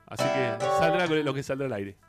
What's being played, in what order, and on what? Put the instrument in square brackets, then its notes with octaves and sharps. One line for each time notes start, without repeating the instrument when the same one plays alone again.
[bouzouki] G3 B3 E4
D3 G4 C#5
D#3